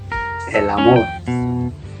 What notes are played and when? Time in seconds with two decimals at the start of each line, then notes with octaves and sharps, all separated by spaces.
0.12 A#4
0.54 A4
0.78 C#4
0.96 G5
1.28 B2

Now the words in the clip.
el amor.